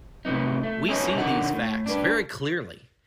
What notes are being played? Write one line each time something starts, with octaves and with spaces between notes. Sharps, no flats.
A2 C3 B3 D#4
A3
B3 C#4 D#4 G#4 A4
B2 D3 D#3 D#4 F#5
A2
D4 B4